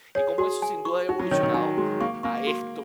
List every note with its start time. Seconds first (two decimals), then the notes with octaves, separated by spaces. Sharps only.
0.15 G#4 C#5
0.38 F#4 G#4
0.62 G#5
0.85 C#6
1.09 D#4 F#4
1.20 F#3
1.31 D#3 C#5
1.43 D#3
1.54 F#3 G#5
1.77 G#3 F#4
2.00 A#3 C#6
2.23 A#3 C#6
2.47 F#4